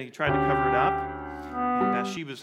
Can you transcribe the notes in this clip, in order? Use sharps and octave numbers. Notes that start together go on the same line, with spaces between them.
D2 C#4 G4
B3
G3